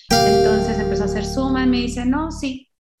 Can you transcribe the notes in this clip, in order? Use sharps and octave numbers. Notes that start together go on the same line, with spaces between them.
D1 A#3 G4 F5 G5